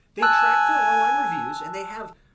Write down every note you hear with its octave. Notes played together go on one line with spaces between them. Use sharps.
G#5 A5 E6 F#6